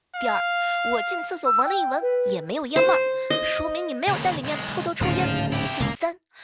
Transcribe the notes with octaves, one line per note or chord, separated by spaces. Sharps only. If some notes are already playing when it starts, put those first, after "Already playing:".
F5
E6
G5
B4
C5
D#5
D#2 C#3
B1 G#3
D1 G#2 C#3 C5 F5
E4 G4
E1 C#2 A#3 F5